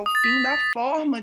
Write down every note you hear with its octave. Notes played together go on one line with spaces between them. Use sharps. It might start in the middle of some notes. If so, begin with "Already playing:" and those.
D#6
A6
B6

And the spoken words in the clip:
o fim da forma